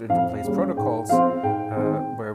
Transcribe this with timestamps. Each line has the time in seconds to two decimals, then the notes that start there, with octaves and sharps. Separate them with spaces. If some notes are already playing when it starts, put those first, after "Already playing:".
0.10 F2 F5
0.43 C#3 G3 A#3 C#4
0.77 G#2 G5
1.09 F3 C4 F5
1.43 G#2 G5
1.76 D#3 G#3 C4